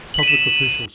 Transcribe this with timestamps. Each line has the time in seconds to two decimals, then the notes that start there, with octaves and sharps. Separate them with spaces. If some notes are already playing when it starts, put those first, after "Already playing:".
0.14 F#7
0.19 B6
0.23 D#7
0.28 E7